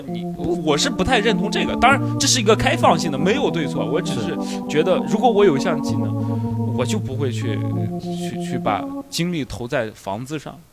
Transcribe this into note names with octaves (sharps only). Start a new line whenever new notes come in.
F3
F3
D4
F3
A3
D4
A#2
A#2
B3
G3
B3
E3
D4
G3
B3
G3
A#3
A#3
C#4
A2
A#3
A2
A2
A2
C#4
F3
F3
F3
C#4